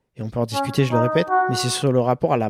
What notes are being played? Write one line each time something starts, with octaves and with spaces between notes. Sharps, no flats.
C#4
D#4
F#4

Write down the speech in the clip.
et on peut en discuter, je le répète, mais c'est sur le rapport à la